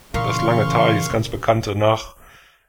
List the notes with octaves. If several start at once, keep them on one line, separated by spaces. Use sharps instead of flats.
A#2 C#3 E3 F5 C6 C#6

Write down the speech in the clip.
das lange Tal, dieses ganz bekannte nach,